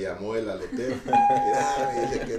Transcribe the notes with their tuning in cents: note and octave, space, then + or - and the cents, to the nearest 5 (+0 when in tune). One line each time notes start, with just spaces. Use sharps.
G#5 -35